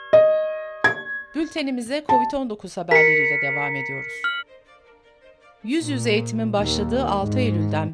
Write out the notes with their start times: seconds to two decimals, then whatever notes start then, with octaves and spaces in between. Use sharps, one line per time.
0.13 D#5
0.84 G#6
2.09 A5
2.91 A#4 B6 C#7
4.24 F6 F#7
5.80 A#2
6.58 D#2
7.19 G#2